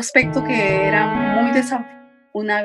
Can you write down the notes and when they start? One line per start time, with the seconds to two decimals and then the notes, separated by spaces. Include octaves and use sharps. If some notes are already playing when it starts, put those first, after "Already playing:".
0.22 D#3 A3
0.69 D#3 A3
1.15 B3 C#4